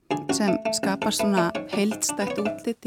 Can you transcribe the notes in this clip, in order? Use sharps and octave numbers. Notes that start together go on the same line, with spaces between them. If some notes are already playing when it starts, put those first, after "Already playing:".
D2 G#4
A1 F#4
A3
A3
A1
G#2 A4
A3 B4
A3 D5
G#2 C#5
F#3 D5
G#2
D4
B4
B3 C#5
D5
G#2 E5